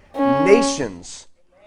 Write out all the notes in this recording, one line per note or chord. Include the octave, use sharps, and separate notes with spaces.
C#4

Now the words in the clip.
Nations.